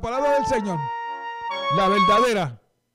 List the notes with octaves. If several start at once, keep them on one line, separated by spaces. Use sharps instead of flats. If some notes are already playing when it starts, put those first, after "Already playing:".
C#4 G4 A4 A5
A3 C#4 E4 A#4 A#5
C#4 F4
G3 C#4 F4 C#5 C#6
G4 C#5 C#6